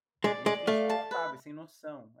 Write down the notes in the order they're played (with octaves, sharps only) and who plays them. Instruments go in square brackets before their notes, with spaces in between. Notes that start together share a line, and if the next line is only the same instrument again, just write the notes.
[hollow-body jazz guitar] G#3 [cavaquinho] D5
[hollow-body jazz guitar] G#3 [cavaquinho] D5
[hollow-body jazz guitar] A3 [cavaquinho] F5
[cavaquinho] A5
B4